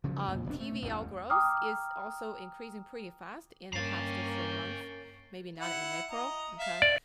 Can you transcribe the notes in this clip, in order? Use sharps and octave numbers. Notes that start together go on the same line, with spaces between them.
C#3 F3 F#3
F2 A#2
E1 C3 D4
A3
A1 E2 G2
G5 A#5 D6 D#6 F6
G2 A#3 C#4 G5 A#5 A6 C7
E4 F#5
D#5 A#5
E5 F5
D5